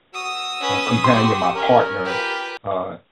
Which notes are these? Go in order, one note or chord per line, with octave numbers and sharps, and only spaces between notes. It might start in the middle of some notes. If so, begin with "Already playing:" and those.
F#4 D#6 E6
C#4 B4
F#4 G4 C6
C#4 A#4
F4 G4 B4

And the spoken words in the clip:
companion, my partner uh,